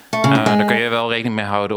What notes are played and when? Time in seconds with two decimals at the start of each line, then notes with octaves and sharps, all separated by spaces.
0.13 A3
0.24 C#3
0.35 G#2
0.46 G#3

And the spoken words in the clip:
eh, daar kun je wel rekening mee houden.